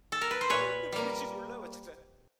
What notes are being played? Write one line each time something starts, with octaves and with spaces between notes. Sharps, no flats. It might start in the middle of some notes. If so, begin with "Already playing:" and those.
A4
A#4
B4
C5
A#2 B4 C#5
G3 A#3